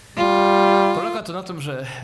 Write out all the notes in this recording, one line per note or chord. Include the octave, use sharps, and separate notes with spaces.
G3 F4